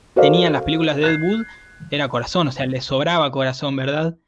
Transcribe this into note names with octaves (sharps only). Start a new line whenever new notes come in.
F#4 A4 A#4 C5 D5 F5
F#6 G#6 C7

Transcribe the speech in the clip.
tenían las películas de Ed Wood, era corazón, o sea, le sobraba corazón, ¿verdad?